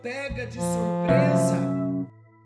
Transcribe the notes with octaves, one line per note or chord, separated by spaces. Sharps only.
E2 A#2
F3
F#2 C3 A3 E5